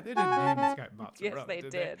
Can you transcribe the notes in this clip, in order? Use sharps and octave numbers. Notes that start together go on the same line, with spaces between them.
F#4 G#5
G#5
C#4
A5
C#4
A5